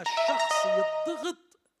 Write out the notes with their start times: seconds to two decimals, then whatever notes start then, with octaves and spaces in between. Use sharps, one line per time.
0.06 A#5
0.17 E5
0.28 A#5
0.40 A#5
0.51 D#5